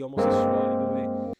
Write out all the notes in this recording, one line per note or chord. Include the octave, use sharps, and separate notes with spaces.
G2 G#3 A#3 C4